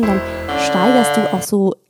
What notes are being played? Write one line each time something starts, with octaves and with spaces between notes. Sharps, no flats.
E1 E4 C5
D3 C#4 D5
F5